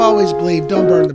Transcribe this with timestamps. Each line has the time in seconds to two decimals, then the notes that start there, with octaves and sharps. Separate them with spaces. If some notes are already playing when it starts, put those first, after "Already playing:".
Already playing: F4 G#4
0.75 D#4 F#4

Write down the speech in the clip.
always believed don't burn the